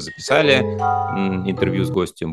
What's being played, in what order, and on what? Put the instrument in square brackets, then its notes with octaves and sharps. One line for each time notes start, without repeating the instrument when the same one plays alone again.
[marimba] A#6
G#4 A4 C5 D#5 G#5
G2 G#3
F#5 G5 B5 C#6 D#6 F6
B2
F2 C3 D#4 B4